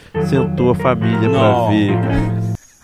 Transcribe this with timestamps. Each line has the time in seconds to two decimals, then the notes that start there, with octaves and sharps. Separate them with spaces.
0.14 F2 D#3 F#3 A4
0.36 A4
0.58 C5
0.80 A#4
1.01 A2 F3 F#4
1.13 A#4
1.24 A4
1.34 F#4
1.45 F4
1.88 A2 F3 F4
2.03 C4
2.10 C#4
2.17 D#4